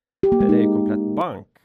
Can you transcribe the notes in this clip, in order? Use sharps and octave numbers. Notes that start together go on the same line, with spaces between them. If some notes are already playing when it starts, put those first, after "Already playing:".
G4
A#3
G#3
D#4